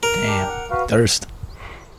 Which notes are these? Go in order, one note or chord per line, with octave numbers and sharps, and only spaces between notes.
A#4
D4 G4
F#5
F#4 B4 F5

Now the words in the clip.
Damn. Thirst.